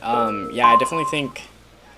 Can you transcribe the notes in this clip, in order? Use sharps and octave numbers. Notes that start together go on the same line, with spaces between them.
A#4
C6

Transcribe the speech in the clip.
Um, yeah, I definitely think.